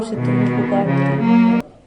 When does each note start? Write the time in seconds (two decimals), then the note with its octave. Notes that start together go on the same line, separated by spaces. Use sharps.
0.13 B2 D#3
0.85 C#3 F3
1.21 F#3 A#3